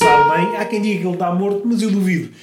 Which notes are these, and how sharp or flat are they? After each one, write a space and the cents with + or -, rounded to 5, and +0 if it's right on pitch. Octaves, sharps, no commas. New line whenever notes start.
A#4 +15